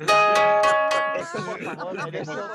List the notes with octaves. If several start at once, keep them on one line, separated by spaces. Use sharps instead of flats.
G#4 D#5
C#4
C#4
C#4